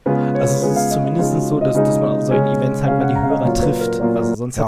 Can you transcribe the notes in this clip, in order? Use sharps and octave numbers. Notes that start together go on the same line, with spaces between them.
C#3 G#3 B3 F4 B4
C#5
C#3 G#3 B3 F4 B4
F5
D#5
D#5
C#3 G#3 D#4 F4
F#4
D#5
C#3 G#3 D#4
C#3 G#3 C#4
C#3 G#3 C#4 F5
F#5
A#5
F5
D#5
A#2 F#3 A#3 F4 C#5
B4
A#4
A#2 F#3 A#3 F4 A#4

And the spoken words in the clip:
Also es ist zumindest so, dass, dass man auf solchen Events halt mal die Hörer trifft. Also sonst Ja.